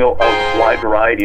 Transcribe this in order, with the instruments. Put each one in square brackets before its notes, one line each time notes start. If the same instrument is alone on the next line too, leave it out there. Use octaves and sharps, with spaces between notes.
[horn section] F4 G#4 [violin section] C5 G#5 A#5 [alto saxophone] G5 [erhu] C6